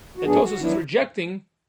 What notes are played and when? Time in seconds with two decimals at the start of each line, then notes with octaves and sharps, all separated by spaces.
0.17 F#4
0.25 G#2 F#3 B3 D4 G#4
0.43 F#4
0.60 F#3 B3 D4 E4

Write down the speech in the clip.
that Tosfos is rejecting